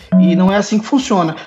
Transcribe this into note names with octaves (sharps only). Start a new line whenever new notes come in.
F#3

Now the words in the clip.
E não é assim que funciona.